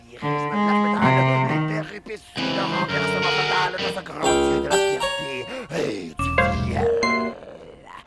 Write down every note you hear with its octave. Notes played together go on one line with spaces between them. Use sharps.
D3
G#3
C3
D#3
C#2 E3 C4
G3 C5
F#2 D3 A#4
F#4 G#4
F2 G3 A#4
C#2 F5 G5
D4 G4 G5
C#5 A#5
E1 C#4 D6 E7
A2 G3 A3 C5 C#5 F5
C2
A#4
A#3 F#4 G4 E5 C6 C7